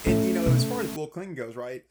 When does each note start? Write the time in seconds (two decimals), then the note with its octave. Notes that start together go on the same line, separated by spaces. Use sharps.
0.06 A2 A3 C#4
0.46 B2